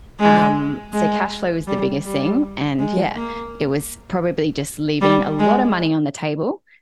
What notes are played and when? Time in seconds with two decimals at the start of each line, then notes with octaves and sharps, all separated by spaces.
0.19 G#3
0.93 G#3
1.67 G3
2.05 G3
2.79 G#3
3.16 A#3
5.01 G3
5.39 G#3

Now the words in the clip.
Um, yeah. so cash flow was the biggest thing. And yeah. yeah. it was probably just leaving a lot of money on the table,